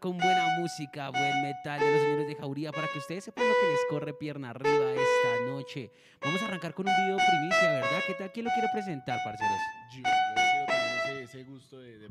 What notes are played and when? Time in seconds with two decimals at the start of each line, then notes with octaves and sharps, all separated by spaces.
0.20 F#5
1.14 F#5
1.78 A4
2.73 C#5
3.37 B4
4.64 A4
4.96 B4
6.23 C#5
6.87 F#5
7.18 F#5
7.51 E5
7.82 C#5
8.46 F#5
9.10 F#5
9.41 A5
10.05 F#5
10.37 F#5
10.68 E5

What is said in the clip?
con buena música, buen metal de los señores de Jauría para que ustedes sepan lo que les corre pierna arriba esta noche. Vamos a arrancar con un video primicia, ¿verdad? ¿Qué tal? ¿Quién lo quiere presentar, parceros? Yo, yo quiero tener ese, ese gusto de,